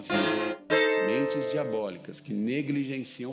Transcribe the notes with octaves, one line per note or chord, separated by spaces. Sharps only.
G#2 C4 F4
D#4 A4 C5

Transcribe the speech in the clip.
vida, mentes diabólicas que negligenciam